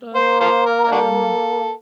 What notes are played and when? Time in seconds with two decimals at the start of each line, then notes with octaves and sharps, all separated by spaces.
0.15 A#3 C5
0.40 F4 A4 C5
0.66 A#4
0.84 A#4
0.91 D4 F#4 A4